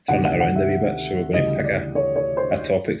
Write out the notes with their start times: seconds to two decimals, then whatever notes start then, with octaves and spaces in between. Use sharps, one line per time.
0.08 D2 C3 D#3 F#5
0.25 F#5
0.40 F#5
0.55 E5
1.33 D2 C#3 E3 G3 D#5
1.64 D5
1.95 C#5
2.16 C#5
2.37 C5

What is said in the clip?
turn it around a wee bit. So we're going to pick a, a topic